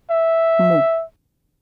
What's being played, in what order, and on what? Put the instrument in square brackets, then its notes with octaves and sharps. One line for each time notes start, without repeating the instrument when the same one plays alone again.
[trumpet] E5